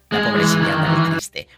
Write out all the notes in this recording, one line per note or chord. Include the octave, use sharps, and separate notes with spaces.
G#3
E3
D#3
E3